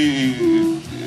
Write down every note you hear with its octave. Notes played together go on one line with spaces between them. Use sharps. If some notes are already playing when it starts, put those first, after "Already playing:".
F4
E4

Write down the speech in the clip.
e-